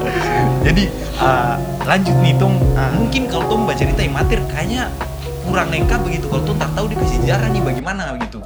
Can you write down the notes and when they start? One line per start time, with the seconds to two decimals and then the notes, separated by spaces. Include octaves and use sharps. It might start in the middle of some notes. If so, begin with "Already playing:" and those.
Already playing: D#2 D#3 F#4
0.15 F4
0.26 G#4
0.36 C2 C3 D#3 F#4
1.21 F#2 C#3 F4
2.06 C2 C3 D#3 F4
2.91 C2 C3 D#3
3.33 F#4
3.43 G#4
3.51 F#4
3.77 C#2 C#3
4.20 F#4
4.61 C#2 C#3
5.47 C#2 C#3
5.78 F4
5.90 F#4
6.32 D#2 D#3
6.96 F#4
7.17 C2 A#2
7.49 F#4
7.59 F4